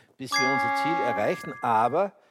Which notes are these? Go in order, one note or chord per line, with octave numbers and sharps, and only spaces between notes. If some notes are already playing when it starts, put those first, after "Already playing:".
C#4 D6 G#6 C7